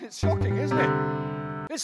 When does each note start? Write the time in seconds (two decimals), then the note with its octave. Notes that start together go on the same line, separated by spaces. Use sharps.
0.23 G2 G3
0.41 G2
0.50 A#2 G3
0.71 C3
0.77 D3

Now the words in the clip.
it's shocking, isn't it? It's